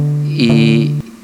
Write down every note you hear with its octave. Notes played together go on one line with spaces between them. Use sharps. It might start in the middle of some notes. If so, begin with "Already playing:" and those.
Already playing: D3
D3